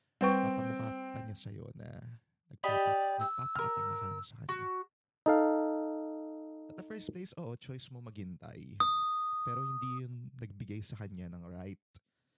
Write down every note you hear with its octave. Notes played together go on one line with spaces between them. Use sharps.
G3 C4 B4 G5 C#6
G4 D5 D#5 B5
E6
A#4 F6
F#4
D#4 A4 F5
D#6